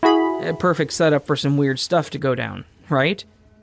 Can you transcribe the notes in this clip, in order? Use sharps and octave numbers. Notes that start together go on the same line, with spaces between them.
E4 F#4 G#4 B5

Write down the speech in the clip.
A perfect setup for some weird stuff to go down, right?